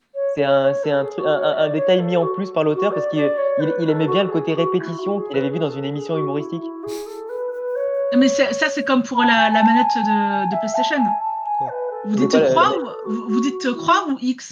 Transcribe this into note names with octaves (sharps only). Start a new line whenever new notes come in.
C#5
C#5
C#5
A4
G#4
F#4
C#5
E5
D5
C#5
A4
F#4
F#4
D5
D5
C#5
B4
B4
A4
F#4
A4
G#4
G#4
F#4
F#4
E4
F#4
G#4
B4
G#4
A4
A4
G#4
F#4
E4
E4
G#4
A4
B4
B4
C#5
B5
A5
G#5
G#5
A5
G#5
A5
G#5
E5
A5
G#5
A5
A5
G#5
B4
A4
G#4
F#4
A4
B4
A4
F#4
F#4
F#4
E4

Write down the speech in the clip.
C'est un, c'est un, truc, un, un- détail mis en plus par l'auteur parce qu'il il, il aimait bien le côté répétition qu'il avait vu dans une émission humoristique. Mais c'est- ça, c'est comme pour la, la manette de, de PlayStation. Quoi? Vous dites croix ou vous, vous dites croix ou X?